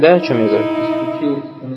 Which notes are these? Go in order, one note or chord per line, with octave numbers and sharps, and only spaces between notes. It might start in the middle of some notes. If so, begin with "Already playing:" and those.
D#4 E4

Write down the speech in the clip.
да, о чем я говорю? Исключил, он